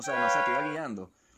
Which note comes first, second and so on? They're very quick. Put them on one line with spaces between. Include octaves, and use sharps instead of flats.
G5 C#5 B4 F5